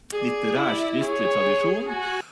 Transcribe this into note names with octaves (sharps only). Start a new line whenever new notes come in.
G#4 D5
E4
G#4 C#5
F#4 G#5